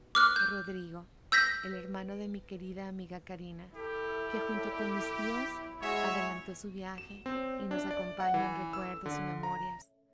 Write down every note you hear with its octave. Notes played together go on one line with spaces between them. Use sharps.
D6 F6 F#6
G6
E6 G6 A#6 B6
E4 G4 A4
G#3 F#4 G#4 C#5 E5
E7
C4
D4
D5
F#5
E3
E6
D3
A#5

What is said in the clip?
Rodrigo, el hermano de mi querida amiga Karina, que junto con mis tíos adelantó su viaje y nos acompaña en recuerdos y memorias.